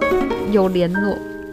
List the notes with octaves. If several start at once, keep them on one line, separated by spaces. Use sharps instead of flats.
C#5
F#4
C#4
A#4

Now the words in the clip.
有联络。